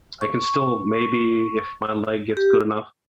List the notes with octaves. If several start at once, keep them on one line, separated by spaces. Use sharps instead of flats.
C#6
G4